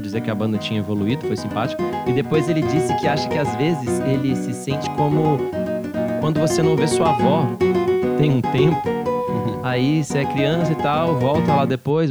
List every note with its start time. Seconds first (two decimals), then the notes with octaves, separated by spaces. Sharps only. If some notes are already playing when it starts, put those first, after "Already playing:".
Already playing: D4
0.12 B2 A#3
0.54 D#3 G#3 B3
0.95 D#3 G#3 B3
1.10 A#4
1.23 F#4
1.37 D#3 G#3 B3 D#4
1.51 D4
1.65 D#4
1.78 D#3 G#3 B3 F4
1.93 G#4
2.06 F#4
2.20 B2 A#3
2.34 F4
2.47 D#4
2.62 B2 A#3 F4
2.76 F#4
2.89 G#4
3.03 B2 G#3 B3 G#4
3.17 G#4
3.31 A#4
3.45 B2 G#3 B3 G#4
3.86 B2 F#3 B3 F4
4.00 D#4
4.14 D4
4.28 B2 F#3 B3
4.70 D3 G#3 B3 D#4
4.84 G#4
4.98 G#4
5.11 D3 G#3 B3 F#4
5.25 G#4
5.39 F#4
5.52 A#2 F#3 A#3 D#4
5.66 D#4
5.84 D4
5.94 A#2 F#3 A#3 D#4
6.08 D#4
6.22 D4
6.36 B2 A#3 D#4
6.50 F4
6.63 F#4
6.77 B2 A#3 A#4
6.91 F#4
7.05 G#4
7.19 A#2 F#3 B3 G#4
7.60 A#2 F#3 B3 F#4
7.74 F4
7.88 F#4
8.02 D3 G#3 B3
8.43 D3 G#3 B3 G#4
8.58 F#4
8.71 G#4
8.85 D3 F#3 A#3 A#4
9.06 B4
9.27 D3 F#3 A#3
9.68 D3 G#3 B3
10.10 D3 G#3 B3 A#4
10.24 G#4
10.37 D#4
10.51 B2 G#3 B3 F4
10.60 D#4
10.65 F4
10.79 G#4
10.93 B2 G#3 B3
11.07 B4
11.21 A#4
11.34 A#2 F3 A#3 A#4
11.48 G#4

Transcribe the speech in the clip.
dizer que a banda tinha evoluído, foi simpático. E depois ele disse que acha que às vezes ele se sente como quando você não vê sua avó tem um tempo. Aí você é criança e tal, volta lá depois,